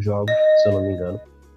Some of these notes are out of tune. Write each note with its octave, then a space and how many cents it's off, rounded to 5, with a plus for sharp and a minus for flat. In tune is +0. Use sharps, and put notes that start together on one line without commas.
D#5 -10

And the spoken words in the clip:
jogos, se eu não me engano.